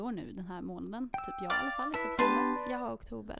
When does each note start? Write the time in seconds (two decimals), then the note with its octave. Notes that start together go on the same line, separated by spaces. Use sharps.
1.14 G5 E6
1.50 D5 F5 D6
1.94 E4 B4 E5 A5
2.19 B3 D4 G4 B4 A5 C6
2.56 D5